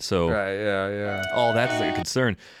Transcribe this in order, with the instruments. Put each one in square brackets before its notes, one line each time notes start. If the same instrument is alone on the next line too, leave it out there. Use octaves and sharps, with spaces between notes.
[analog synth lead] E5 [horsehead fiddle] F#5
[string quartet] D#4 F#4 G4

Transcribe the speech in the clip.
So right, yeah, yeah. All that's a concern.